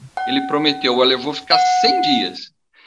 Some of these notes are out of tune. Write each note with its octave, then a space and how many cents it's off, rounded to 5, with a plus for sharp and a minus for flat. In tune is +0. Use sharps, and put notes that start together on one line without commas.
F#5 +35
F#5 -15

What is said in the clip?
ele prometeu, olha, eu vou ficar 100 dias.